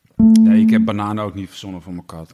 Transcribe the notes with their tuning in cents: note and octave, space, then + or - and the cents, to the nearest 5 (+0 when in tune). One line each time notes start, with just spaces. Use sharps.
A3 +15